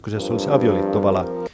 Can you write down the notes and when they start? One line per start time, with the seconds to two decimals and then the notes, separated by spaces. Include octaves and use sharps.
0.16 G2 F3 C4 F4 A#4